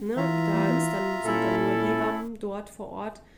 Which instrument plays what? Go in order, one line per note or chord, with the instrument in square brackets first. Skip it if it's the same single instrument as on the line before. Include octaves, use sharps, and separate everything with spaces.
[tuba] E3 [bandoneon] F4 E5 A#5
[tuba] A#2 [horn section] C#4 E4 A4